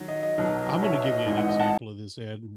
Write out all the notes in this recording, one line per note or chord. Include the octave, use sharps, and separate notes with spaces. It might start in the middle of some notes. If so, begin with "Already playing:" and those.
Already playing: D#3 F#3
D#5
D#5
B1 B2 F#3
C#5 E5
D#5
G#1 G#2 E3 D#5
D#5 F#5
D#5
F#5 A5